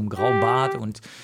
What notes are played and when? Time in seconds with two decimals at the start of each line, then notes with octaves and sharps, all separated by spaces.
0.17 G4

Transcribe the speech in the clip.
einem grauen Bart und